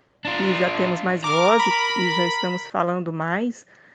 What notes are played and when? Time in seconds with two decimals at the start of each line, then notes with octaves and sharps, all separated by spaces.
0.25 D4 F4
1.24 A#4 A#5 D6
1.60 B5